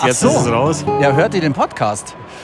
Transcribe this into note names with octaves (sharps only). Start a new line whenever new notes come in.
F#2 D3 F#3 B3
C#4
E4
G#4